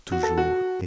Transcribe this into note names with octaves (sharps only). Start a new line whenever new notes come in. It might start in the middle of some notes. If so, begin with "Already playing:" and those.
F#4
A4
F#4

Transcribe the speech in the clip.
toujours. Et